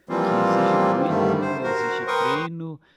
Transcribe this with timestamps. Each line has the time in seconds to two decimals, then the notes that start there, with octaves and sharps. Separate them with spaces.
0.09 E3 F3 G3 A#3 C4 F4
1.08 G2 D3 D#3 G3 A3
1.41 C5
1.63 F#4 A#4 C5
2.07 A#4 B4 G5 C6 C#6 D#6